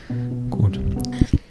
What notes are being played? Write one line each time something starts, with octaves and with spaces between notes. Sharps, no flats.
B2
B2
G3
C3
B3